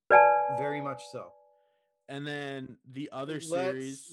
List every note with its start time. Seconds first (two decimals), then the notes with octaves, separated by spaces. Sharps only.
0.11 B4 D5 G#5 A5